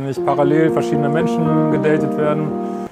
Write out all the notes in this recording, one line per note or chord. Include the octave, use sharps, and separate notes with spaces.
F3
F3
A#3
A#3
A#3
D#4
G3
A#3
G3
F4